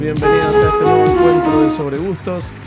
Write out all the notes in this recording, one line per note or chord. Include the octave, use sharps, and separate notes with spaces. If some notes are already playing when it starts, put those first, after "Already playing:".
G#4
G#4
F#4
F4
D#4